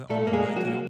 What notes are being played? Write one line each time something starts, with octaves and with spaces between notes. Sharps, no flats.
A#2 A3 A4
A#3
G#3 G#4
A#3
F#3 F#4
A#3